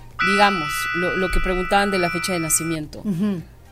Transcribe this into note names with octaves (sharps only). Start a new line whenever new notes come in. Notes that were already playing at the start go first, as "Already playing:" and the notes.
D#6 E6 F#6 B6 D7 E7
D7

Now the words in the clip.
digamos, lo, lo que preguntaban de la fecha de nacimiento.